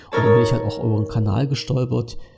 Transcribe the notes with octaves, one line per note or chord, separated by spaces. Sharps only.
D#4 A4 A#4 C#5 A5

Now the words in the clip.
Und dann bin ich halt auch über einen Kanal gestolpert,